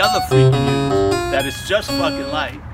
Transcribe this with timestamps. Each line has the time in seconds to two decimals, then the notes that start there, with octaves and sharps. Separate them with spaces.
0.03 F#5
0.31 C3
0.53 C#3
0.67 C#3
0.90 G2
1.11 F4
1.40 G#5
1.89 C#4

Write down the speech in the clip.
other freaking yous that it's just fucking like.